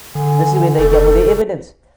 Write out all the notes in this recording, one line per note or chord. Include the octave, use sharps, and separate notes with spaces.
D3 G#5
F1 A4
A4